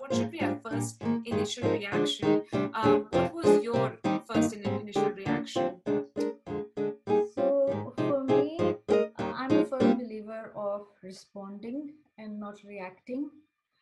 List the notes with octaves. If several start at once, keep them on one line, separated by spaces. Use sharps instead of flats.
G#2 F3 A#3 F4 C5
G#2 G3 D4 F4 C5
A#2 G3 D4
G#2 D#3 A#3
G2 D#3 G#3 D#4 G4
G#2 F3 C4 D#4 A#4
D3 F3 G#3 D4
D#3 G#3 D#4
D2 C3 G3 D4
D#2 D3 G3 D4 G#4
F2 C3 F3 C4 F4
F3 G#3 D4 G#4
C3 G3 C4
D#3 G3 C4 D#4 G4
G2 D#3 A#3 D#4
G#2 G3 C4
D3 G#3 D4 G4
D#2 D3 F3 A#3 D4
D#2 D3 G3 C4 F4
D2 C3 D#3 G#3 D4
G#3 D4 G4 A#4
F2 D3 G#3
D3 G#3 D4
G3 A#3 D#4 G#4
G3 C4 F4
G#2 D#3 G3
C3 F3 G#3 D#4
C3 F3 C4 D#4 G#4
G2 F3 G#3 D#4
G#3 C4 G4 A#4 D#5
D#2 D#3 G3
F3 G#3 D#4
G3 A#3 D4 F4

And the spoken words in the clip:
What should be our first initial reaction? Um, what was your first in, initial reaction? So, for me, I'm a firm believer of responding and not reacting.